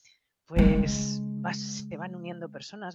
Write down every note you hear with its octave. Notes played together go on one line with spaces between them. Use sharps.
C#3 G#3